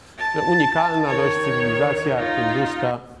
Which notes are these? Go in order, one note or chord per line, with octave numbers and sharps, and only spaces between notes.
A5
D#3 C#5
D#4 F4